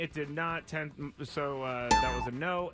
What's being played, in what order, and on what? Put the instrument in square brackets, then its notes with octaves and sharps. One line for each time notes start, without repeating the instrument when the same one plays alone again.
[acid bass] A#1 [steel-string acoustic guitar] A5
[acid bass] A#1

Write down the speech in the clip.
It did not. Ten, so uh, that was a no.